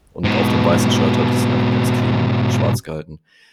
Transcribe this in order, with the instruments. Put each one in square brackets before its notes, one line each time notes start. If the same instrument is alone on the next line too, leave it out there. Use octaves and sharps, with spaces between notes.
[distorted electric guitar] G#2 B2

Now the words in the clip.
Und auf dem weißen Shirt habe ich das dann einfach ganz clean in schwarz gehalten.